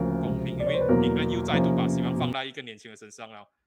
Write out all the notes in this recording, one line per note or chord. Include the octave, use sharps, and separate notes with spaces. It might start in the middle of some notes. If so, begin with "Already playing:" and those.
Already playing: D2 C#3 F3 A#3 A#4
C#2 C3 F3
D5
C#5
C5
B4
E2 B2 F#3 A#3 A#4
C3 F3 A#3 C#4
B2